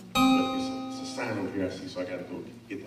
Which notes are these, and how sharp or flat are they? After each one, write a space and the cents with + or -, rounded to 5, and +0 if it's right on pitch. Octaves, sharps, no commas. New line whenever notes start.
C4 +5 D#6 +15